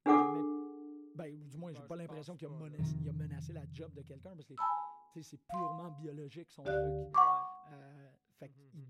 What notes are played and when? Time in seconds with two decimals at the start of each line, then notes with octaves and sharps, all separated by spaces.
0.06 D4 G#4 A4 F#5 D6
2.79 F2 C3 D#3
4.58 G#5 A5 B5 E6
5.50 F5 C6
6.65 D2 D3 G4 D5 F5 F#6
7.14 F#5 C#6 D6